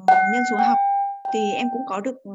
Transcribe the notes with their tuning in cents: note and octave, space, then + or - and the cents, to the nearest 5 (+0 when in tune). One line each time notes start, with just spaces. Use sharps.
F#5 +25
G5 +30
G5 +0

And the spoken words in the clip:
nhân số học. Thì em cũng có được